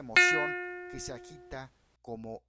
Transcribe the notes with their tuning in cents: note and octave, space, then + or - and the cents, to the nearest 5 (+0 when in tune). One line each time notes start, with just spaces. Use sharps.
F4 +40